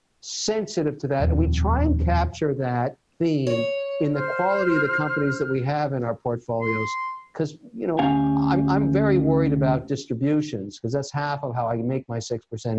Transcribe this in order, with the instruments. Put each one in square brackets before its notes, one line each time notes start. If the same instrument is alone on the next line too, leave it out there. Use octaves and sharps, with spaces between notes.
[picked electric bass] D#1 F2
[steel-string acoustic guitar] C#5
[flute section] C5 F6
[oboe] C6
[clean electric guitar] D2 C#4 G4 F5 G#5